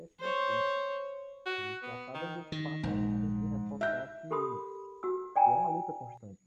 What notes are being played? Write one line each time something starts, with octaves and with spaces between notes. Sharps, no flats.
C5 C#5
F#4
B3
D#3
D#3
A#1 G#2
E5 G6
G4 A4 A#4 B5 C6 D#6
F#4 E6
D5 G5 G#5 A#5